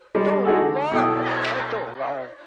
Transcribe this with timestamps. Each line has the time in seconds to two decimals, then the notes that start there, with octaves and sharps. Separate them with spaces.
0.15 G3 G#3 D5
0.45 G#3 D#4 E4 F#4 G#4 A4
0.62 D3
0.91 B1 E4 A4 G5 D#6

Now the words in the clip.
逗你玩儿，还逗玩儿。